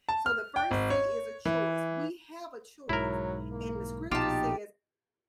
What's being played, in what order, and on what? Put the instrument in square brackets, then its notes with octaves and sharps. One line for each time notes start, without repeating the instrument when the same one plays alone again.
[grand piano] A5
F6
G5
G#1
C#5
E3
[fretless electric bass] B1 G#2 [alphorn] F#3 [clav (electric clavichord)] E4 A#4
[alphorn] A#3
[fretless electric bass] A#1 B2 [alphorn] D#4 [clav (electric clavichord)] F4 [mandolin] G4 A5